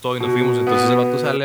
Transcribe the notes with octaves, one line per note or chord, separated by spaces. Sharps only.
B2
B3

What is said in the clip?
todo y nos fuimos. Entonces el vato sale